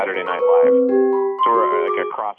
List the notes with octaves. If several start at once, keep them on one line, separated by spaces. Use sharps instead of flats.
A#4
C#6
B4
C4
G4
B5
C6
F#4
G#4
D6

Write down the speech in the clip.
Saturday Night Live. So we're uh, like a cross